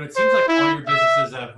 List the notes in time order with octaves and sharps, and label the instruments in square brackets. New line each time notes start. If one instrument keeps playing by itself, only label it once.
[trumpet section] C5
E4
E5